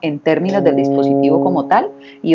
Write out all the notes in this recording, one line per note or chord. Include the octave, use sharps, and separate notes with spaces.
C#3